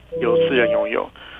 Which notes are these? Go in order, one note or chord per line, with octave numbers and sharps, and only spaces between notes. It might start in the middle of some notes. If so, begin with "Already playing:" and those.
G2 E3 B4
D5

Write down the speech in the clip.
由私人拥有，